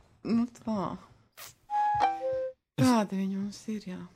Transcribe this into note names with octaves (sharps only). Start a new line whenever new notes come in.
G#5
E3 D#4 G5
C5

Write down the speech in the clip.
nu tā. Tāda viņa mums ir, jā.